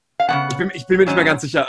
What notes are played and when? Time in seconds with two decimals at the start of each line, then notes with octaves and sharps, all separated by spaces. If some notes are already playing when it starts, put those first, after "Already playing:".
0.20 F5
0.28 C#3 F3 B3 F#5
1.06 G#2 F#3 C#4